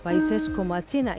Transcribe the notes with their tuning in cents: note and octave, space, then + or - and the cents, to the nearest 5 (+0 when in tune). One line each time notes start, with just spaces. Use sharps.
D#4 +0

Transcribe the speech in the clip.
países como a China.